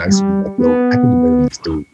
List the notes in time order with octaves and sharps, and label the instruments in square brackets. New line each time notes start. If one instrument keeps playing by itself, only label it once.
[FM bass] G3
B3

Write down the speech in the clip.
I used to be like, yo, I can do better than this dude.